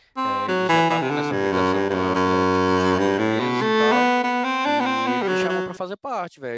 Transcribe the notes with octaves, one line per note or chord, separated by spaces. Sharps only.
C4
F#3
E3
E3
C3
D3
G2
F#2
G2
G2
F#2
F#2
G2
A2
B2
A3
B3
B3
C4
D4
B3
C4
B3
G3
F#3
F#3